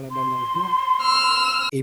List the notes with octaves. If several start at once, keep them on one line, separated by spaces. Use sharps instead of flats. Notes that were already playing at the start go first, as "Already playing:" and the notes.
C6
E6 F6